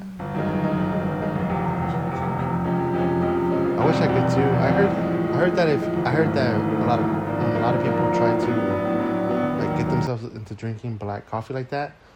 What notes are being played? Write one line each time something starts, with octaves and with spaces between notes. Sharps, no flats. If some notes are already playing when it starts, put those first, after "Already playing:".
G1
F#2 D#3 G#3
G1
F#2 D#3 G#3
G1
F#2 D#3 G#3
G1
F#2 D#3 G#3
F1
E2 C3
F1
E2 C3
F1
E2 C3
F1
E2 C3
F2
C3 F3 G#3 C#4
F2
C3 F3 G#3 C#4
F2
C3 F3 G#3 C#4
F2
C3 F3 G#3 C#4
F1
E2 B2 G3 C4
F1
E2 B2 G3 C4
F1
E2 B2 G3 C4
F1
E2 B2 G3 C4
A2
F3 G#3
A2
F3 G#3
A2
F3 G#3
A2
F3 G#3
G#1
G#2 E3 A3
G#1
G#2 E3 A3
G#1
G#2 E3 A3
G#1
G#2 E3 A3
G#1
G#2 F3 A#3 D4
G#1
G#2 F3 A#3 D4
G#1
G#2 F3 A#3 D4
G#1
G#2 F3 A#3 D4
A2
F#3 B3 D4
A2
F#3 B3 D4
A2
F#3 B3 D4
A2
F#3 B3 D4
D#2
D#3 F#3 A#3
D#2
D#3 F#3 A#3